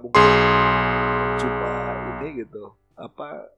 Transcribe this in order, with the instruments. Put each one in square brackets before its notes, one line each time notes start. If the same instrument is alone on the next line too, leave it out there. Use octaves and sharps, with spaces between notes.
[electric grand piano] B1 G#4 C6